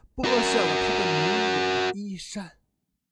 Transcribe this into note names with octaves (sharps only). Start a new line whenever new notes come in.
F#4 A#4